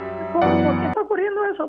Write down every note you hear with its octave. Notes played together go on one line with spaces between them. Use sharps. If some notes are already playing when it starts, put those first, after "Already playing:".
Already playing: F#2 G3 E5
F#2 E3 B3 D5 F#5